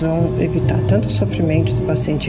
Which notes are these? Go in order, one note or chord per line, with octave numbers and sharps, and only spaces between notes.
B2
G#2
B2
G#2
G#2
B2
B2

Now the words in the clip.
vão evitar tanto o sofrimento do paciente